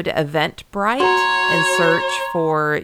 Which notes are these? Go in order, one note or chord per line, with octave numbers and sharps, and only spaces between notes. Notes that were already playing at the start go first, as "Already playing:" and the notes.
F#4 C#5 A#5 C6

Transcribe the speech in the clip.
to Eventbrite and search for